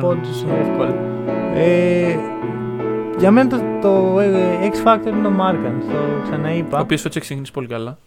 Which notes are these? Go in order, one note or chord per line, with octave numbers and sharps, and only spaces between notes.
B2
F#3 A3 C#4 E4
B2
F#3 A3 C#4 E4
B2
A3 E4 A4
B2
A3 E4 A4
B2
A3 E4 A4
B2
A3 E4 A4
A2
G#3 B3 D4
A2
G#3 B3 D4
A2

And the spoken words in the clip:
πόντους Ναι. εύκολα. Ε, για μένα το, το ε, X Factor είναι ο Μάρκανεν, το ξαναείπα. Ο οποίος φέτος έχει ξεκινήσει πολύ καλά.